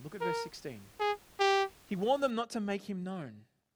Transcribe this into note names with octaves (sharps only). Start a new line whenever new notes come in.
A#4
G#4
G4